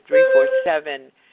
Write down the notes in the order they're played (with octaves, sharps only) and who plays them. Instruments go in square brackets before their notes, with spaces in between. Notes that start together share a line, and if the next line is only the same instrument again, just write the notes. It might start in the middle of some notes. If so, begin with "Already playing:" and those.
[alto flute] C5
C5